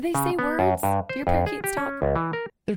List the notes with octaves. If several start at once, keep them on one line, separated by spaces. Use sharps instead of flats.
C#3
B3
F#2
G2
C5
F2
G#4
G4
C#4
C#2
E3
A#4